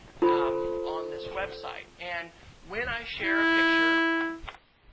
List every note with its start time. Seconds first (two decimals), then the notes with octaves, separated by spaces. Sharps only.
0.22 F4 A4 C5 B5
3.22 E4